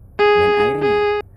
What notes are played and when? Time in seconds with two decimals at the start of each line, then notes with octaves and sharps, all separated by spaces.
0.19 G#4
0.81 G#4